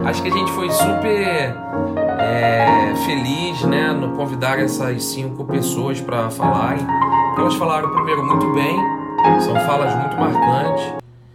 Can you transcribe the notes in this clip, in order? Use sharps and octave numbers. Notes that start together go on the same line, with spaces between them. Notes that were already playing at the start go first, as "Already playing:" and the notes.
Already playing: F#2 F3 A#3 C#4
C#6
D#5
F#2 D#3 F#3 F5
F5
F#2 D#3 A#3 C#4 C#5
D#5
F#5
F5
F5
G#5
F2 D#3 A#3 C#4 A#5
G#2 F3 A#3 C#4
G#2 D#3 A#3 C#4
C#3 F3 C4
F2 C3 F#3 C#4 G#5
A#5
C6
A#5
G#2 D#3 F#3 C4 D#6
C#6
C6
C#6
G#2 D#3 G#3 C#4 C6
A#5
A#5
G#2 F3 G#3 C4 G#5
F5
F#5
G#2 F3 A#3 C#4 F#5
A#5
G#5
C#5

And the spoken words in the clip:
Acho que a gente foi super é, feliz, né, no convidar essas cinco pessoas para falarem porque elas falaram primeiro muito bem, são falas muito marcantes.